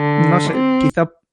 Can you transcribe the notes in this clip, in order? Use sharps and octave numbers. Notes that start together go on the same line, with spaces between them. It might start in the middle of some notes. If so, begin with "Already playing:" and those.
Already playing: D3
C4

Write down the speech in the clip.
No sé, quizás